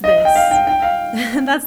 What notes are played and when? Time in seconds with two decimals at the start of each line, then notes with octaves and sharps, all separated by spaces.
0.04 D#5
0.25 G5
0.36 F5
0.51 G5
0.67 G5
0.82 F5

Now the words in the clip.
this. that's